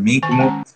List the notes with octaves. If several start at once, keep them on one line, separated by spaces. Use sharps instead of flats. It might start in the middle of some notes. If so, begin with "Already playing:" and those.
D#3 G#5
A5
G#3 C#4 G#5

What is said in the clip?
mim, como